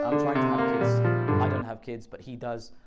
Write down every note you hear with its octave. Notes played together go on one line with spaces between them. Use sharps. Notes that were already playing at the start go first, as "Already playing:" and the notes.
Already playing: D4
D3
C3
A#3
A#2 G3
F3
G2 D3